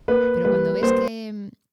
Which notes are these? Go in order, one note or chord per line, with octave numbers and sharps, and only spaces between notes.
A#3 B4
G3 B4
A#3 C5